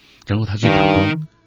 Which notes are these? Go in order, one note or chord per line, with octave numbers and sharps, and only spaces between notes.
G2 D#3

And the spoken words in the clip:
然后他去打工。